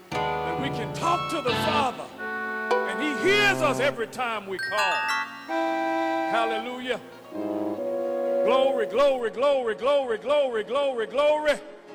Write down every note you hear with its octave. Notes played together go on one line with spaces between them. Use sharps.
D#2 G#3 B3 D4
F1 C#2 D3
C#6 E6
C#2 G2 A3 B3 A4
A3 F#4
G4 B4
C3
G6 A#6
A5 D6 F#6 G#6 E7 F7
D#6 A#6
C#6 F6 B6
E4 G5
G#2 G3 D#4 E4
B3 F4 C#5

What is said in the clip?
that we can talk to the Father and He hears us every time we call. Hallelujah. Glory, glory, glory, glory, glory, glory, glory,